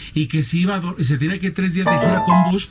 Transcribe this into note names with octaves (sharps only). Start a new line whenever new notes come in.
A#1 D5 G#5 A#5 D6 A6
F1 G#2 G#3 E5
A5
E5 F5 G#5 B5 C6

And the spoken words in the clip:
y que si iba a se tenía que ir tres días de gira con Bush,